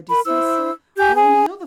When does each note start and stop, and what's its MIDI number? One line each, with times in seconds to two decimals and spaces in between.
0.09 0.20 70
0.09 0.20 83
0.25 0.71 64
0.25 0.71 72
0.25 0.71 88
0.97 1.12 67
0.97 1.12 80
0.97 1.12 91
1.16 1.44 68
1.16 1.44 80